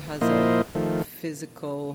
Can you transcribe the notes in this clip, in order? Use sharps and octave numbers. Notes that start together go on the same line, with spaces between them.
A#2 F3 A#3 E4 C5 D#5
D#3 F3 A3